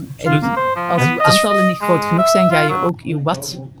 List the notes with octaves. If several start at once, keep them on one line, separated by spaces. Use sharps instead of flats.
F4
A#3
C5
F3
B3
D#5
D#5
G#3
E5
F4
F#3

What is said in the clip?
en als het is- aantallen niet groot genoeg zijn, ga je ook je wat